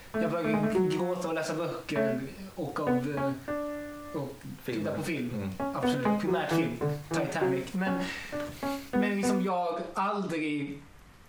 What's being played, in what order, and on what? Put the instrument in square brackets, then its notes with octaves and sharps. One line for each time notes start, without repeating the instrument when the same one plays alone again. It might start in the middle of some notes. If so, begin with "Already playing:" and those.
[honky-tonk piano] A3
A3
G#3
A3
F#3
A3
B3
C#4
D4
C#4
B3
G#3
F#3
E3
D3
E3
F#3
C#4
D4
C#4
B3
B3